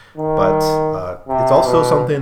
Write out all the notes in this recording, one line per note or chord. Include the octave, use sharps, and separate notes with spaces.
D#3
C3
B2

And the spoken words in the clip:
But uh, it's also something